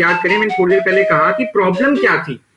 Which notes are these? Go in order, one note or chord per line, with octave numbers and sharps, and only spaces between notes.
A5
A#5
F#5
E5
D#5
C#5
G4